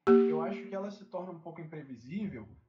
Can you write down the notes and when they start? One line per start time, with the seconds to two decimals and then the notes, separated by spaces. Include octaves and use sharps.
0.07 A#3 G4